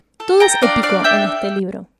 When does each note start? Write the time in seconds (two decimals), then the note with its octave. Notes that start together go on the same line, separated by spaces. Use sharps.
0.20 A4
0.40 A4 G5 A#5
0.62 D4 D5 F5
0.83 D4 D5 F5
1.04 A4 E5 G5